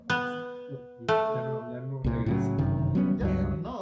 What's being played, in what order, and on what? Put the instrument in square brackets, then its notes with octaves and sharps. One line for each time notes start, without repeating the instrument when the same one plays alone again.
[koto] B3
A3
[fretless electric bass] C2 A#2
A2 C#3 F#3
G1 F#2 C3 D#3
F#3 G3 B3 C#4
C#2 G2 F#3